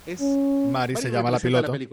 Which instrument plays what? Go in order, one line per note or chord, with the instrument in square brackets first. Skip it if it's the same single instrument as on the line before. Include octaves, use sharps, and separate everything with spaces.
[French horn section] C#4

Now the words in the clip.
es Mari, se llama la piloto,